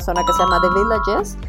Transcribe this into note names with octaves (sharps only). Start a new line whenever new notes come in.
B5
E6
C#6
F6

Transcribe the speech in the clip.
zona que se llama The Villages,